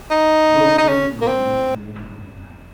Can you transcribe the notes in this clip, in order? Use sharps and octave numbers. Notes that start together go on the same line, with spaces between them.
D#4
D#4
C#4
A#3
C4